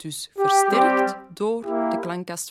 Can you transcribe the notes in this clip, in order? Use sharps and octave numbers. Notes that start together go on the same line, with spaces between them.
G4
G3 C4 G4
A#3 E4 G4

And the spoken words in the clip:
dus versterkt door de klankkast